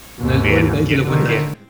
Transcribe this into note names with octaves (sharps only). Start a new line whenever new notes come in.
D#2 G#2
D3 D#3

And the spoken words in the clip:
Una alcohólica, ahí te lo cuenta.